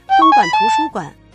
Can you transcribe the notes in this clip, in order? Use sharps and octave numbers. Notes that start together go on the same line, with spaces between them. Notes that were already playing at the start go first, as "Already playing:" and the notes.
G5
C#6
G#5
B5
A5